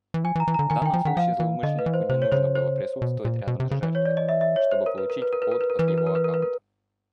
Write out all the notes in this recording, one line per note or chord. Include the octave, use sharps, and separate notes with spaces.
E3
F3 G#5
E3
A#5
E3
D3 A#5
D#3 G#5
D#3
G5
F3
D#3 F#5
F3 F5
E3
D3 D#5
B4
E3
C5
C3 C5
C#5
C#3 C5
C5
B2
A#2
B2
C3
C#3
E3
C#5
D5
D#5
E5
E5
C#5
C5
A#4
B4
A#4
B4
A#4
B4
A#4
B4
A#4
E3 B4
A#4
B4
A#4
B4
A#4
B4
A#4